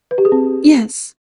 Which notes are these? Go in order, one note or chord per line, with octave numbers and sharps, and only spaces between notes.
B4
G4
G#4
C4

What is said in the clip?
Yes.